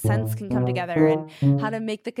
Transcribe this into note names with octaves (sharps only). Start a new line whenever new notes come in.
A2
B2
D#3
C#3